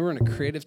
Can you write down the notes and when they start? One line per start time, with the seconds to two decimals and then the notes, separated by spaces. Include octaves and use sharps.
0.21 A#2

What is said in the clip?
were in a creative